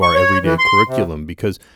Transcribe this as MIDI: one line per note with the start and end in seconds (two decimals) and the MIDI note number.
0.02 0.15 85
0.15 0.38 73
0.43 0.54 52
0.59 0.81 84
0.88 1.03 48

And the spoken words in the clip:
our everyday curriculum because,